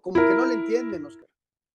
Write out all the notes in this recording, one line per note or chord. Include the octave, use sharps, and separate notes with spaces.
E4 A#4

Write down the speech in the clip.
Como que no le entienden, Oscar.